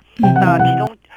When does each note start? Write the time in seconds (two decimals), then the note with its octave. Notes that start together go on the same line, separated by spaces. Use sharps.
0.23 C3 G5
0.36 F#5
0.42 E3
0.47 F5
0.59 C3 F#5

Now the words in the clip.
嗯，那集中